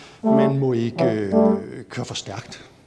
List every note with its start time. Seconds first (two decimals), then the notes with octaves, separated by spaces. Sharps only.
0.25 G3 A3
0.97 E3 F#3
1.33 G3 A3